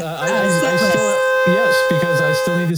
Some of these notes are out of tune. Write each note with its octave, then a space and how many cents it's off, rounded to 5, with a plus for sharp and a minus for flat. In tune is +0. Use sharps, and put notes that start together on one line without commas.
G#4 +0 C5 -10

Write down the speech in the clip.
a, uh, I, a I, I set still. list. yes, because I still need to